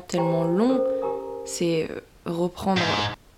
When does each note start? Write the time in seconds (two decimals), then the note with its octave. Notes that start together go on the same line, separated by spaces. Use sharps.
0.17 G4 C5 G5 G#5 A#5 C6
0.69 C#4 A4 A#4 C5
1.02 E4 G4 A#4 G#5 A#5 D#6
2.77 G#2